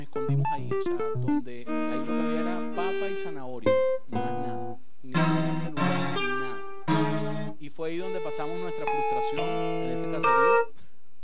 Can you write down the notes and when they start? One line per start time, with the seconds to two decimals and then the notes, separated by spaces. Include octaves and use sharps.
0.16 A4
0.28 C#3
0.45 A5
0.58 B1
0.71 G4
0.86 F4
0.99 A4
1.15 B2
1.28 D4
1.66 A#3 D#4
2.06 A#3 D#4
2.74 G4
3.66 C5
4.13 A#2 B3
5.14 D#3 B3 D#4
5.77 C3 F3
6.16 G4
6.88 D3 G#3
8.00 A4
8.87 G#5
9.38 E3 F5
10.24 A#4 C5 D6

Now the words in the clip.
escondimos ahí, o sea, donde ahí lo que había era papa y zanahoria, más nada, ni señal celular, nada. Y fue ahí donde pasamos nuestra frustración en ese caserío.